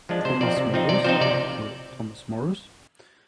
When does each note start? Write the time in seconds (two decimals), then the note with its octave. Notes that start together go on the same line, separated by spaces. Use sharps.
0.09 F3 G#3 D4
0.25 C3 C5
0.41 F3 C4 D#4 D5
0.57 C3
0.74 F3 C4 D#4
0.89 C3 D5
1.04 F3 C4 D#4 C5
1.21 C3 D5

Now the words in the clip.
Thomas Morris oder Thomas Morris